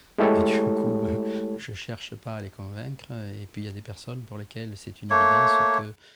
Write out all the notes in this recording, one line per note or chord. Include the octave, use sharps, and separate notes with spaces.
G#3 A3 E4 G4 A4 C#5
A3 A#3 C#5